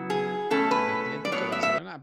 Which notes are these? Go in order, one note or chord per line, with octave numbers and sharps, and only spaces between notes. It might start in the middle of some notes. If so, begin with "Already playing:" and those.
Already playing: C#3 F#3 B3 E4
G#4
B2 A3 C#4 E4 A4
B4
D5
A2 F#3 B3 C#5
E5
E5